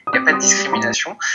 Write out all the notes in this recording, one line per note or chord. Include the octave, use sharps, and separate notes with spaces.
D#6
C4 D6 F#6
G3 C6 D#6
G3
G3
A2 A#5 D6